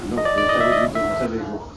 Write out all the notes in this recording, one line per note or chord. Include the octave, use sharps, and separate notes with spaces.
D#5
D5
D5
D#5
E5
D#5
E5